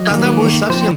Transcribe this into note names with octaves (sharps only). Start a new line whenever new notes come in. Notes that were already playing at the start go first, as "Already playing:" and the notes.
Already playing: D#5
D#3 A#3
F3 C4 C5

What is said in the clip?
тогда будет совсем,